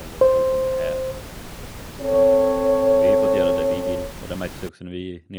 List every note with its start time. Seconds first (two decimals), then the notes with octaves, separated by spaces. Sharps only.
0.21 C5
2.01 C4 A4 C#5